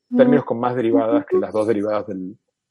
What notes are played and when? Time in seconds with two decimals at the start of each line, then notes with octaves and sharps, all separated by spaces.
0.11 B3
0.91 C#4
1.11 D4
1.31 F#4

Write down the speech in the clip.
términos con más derivadas que las dos derivadas del,